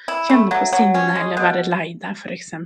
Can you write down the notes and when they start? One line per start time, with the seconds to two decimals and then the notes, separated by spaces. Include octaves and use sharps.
0.08 E4
0.30 A3
0.51 F#3
0.73 F#3
0.94 C#4
1.15 G#3
1.37 B2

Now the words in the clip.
kjenne på sinne eller være lei deg, f.eks.